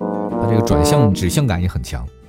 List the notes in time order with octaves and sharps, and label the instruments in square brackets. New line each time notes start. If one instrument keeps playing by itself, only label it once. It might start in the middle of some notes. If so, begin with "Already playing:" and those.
Already playing: [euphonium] G#2 [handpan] F#3 A#3 D4 G#4 B4
[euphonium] A#2 [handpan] F#3 B3 D#4 F#4 A#4
[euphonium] D3 [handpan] D#3 G#3 D4 F#4 A#4
[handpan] F#3 A#3 D#4